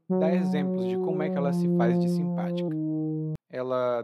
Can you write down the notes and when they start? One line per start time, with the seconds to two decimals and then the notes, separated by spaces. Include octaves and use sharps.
0.09 F#3
1.39 F3
2.68 D#3